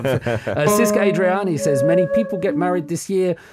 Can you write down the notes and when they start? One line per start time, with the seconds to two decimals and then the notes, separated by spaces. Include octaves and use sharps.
0.66 G#3
1.59 C#5
2.48 D4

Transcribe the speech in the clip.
uh, Siska Adriani says many people get married this year